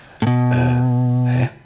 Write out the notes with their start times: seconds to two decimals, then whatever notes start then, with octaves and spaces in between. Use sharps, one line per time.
0.22 A2
0.27 B2